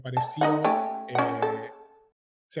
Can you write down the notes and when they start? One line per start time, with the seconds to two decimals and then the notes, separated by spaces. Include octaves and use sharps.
0.17 A5
0.41 D#4 D#5 F#5
0.64 A3 C#4 G4
1.15 C#4 F#5
1.42 A4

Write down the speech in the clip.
pareció. Eh, se